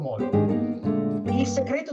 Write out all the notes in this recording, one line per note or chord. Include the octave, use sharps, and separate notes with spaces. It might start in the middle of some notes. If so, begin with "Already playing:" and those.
B3 G4 B4 C5
G#2 D#3 D4 G4 G#4
A#3 B3 D#4 A4 A#4
A#2 D3 G#3 A3
G2 A#3 G#4 G5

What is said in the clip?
molto. Il segreto